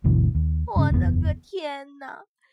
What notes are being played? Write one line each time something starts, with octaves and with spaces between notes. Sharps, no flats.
G1 D2 B2 E3
D#2
G2 C#3
F#1 E2 A#2 B3